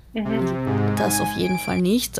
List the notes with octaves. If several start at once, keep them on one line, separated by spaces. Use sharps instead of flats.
C3
G#2
G#5
D7